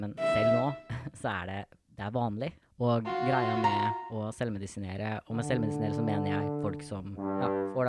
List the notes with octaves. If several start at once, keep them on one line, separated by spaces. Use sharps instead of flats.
E5
F4 F#4
A#5
D3
G2